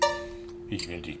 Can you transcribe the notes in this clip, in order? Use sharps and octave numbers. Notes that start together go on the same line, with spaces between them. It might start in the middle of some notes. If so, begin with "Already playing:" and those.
D5 A#5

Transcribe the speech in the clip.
Ich will dich